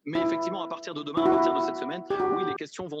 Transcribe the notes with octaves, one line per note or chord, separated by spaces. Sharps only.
E4
E4
F#4
E4
G4
F#4